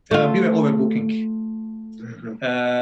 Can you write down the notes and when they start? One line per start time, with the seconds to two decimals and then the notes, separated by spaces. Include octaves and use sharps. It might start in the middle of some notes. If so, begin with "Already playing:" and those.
0.11 A3 F4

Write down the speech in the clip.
uh, bio je overbooking. Uh,